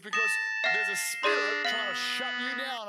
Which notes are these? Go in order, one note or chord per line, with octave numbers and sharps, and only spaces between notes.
A5 D#6 A#6 E7
E5 F#5 F6 A#6 C7
D4 G#4 D5 C6 D#6
B3 F5 F6 F#7